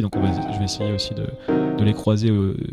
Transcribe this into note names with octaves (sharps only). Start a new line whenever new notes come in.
C3 D#3 F#3 F#5
G5
F#5
G5
F#5
C5
C3 D#3 F#3 A#4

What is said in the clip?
donc je vais essayer aussi de, les croiser au,